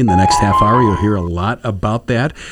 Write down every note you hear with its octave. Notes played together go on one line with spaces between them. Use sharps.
G#5
G#5
B5
C6
B5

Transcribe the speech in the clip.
In the next half hour, you'll hear a lot about that.